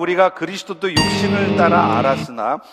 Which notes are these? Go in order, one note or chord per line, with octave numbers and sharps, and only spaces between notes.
G#2 D#3 G3 A3 A#5